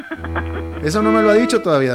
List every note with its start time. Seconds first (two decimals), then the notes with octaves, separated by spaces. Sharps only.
0.17 E2
1.00 E4